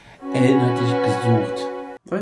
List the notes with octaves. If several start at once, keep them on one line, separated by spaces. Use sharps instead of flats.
C#4 F#4 B4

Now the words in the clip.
Ellen hat dich gesucht. Ah, ja.